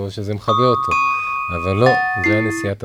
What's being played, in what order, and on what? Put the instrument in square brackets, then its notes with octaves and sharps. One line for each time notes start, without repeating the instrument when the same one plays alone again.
[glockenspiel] C#6 D#6
[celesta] C#6 [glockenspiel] D#7
[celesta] F#5 [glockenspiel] A6
[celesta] E4 C7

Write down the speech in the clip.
או שזה מכבה אותו. אבל לא, זה הנשיאת